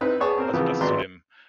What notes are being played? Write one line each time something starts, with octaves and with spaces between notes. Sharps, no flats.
C4 D#4 E4 B4 B5
B3 G#4 C#5 D5 A5
C4 A#4 C5
C#3 E3 F3 B3 C4
G#1 B4 D5 A#5 C6